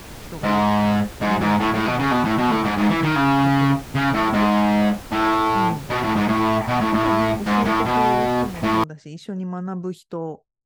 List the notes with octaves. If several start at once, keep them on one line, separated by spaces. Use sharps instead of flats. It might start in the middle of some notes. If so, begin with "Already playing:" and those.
G#2
G#2
G#2
A2
A2
B2
C#3
B2
A2
B2
A2
G#2
G#2
E3
D#3
C#3
C#3
A2
G#2
A2
B2
A2
G#2
A2
B2
A2
A2
G#2
A2
B2
A2